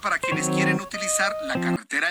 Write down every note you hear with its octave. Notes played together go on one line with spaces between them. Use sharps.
C5
D#3 F#3 C4 C#5
D#5
F3 C4